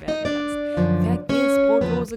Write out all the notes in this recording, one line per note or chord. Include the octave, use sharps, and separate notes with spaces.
D#4 D#5
D4 D5
F#2 D3 F3
C#4 C#5
E2 C#3 F3 B3 B4